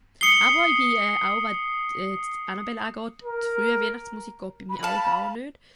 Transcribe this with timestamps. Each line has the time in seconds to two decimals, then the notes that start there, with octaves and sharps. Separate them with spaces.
0.21 D#6 C7 C#7 G7
3.23 A#4
4.70 B5
4.83 F5 A5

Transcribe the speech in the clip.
Aber ich bin äh, auch, was äh, Annabelle angeht, die frühe Weihnachtsmusik geht bei mir auch gar nicht.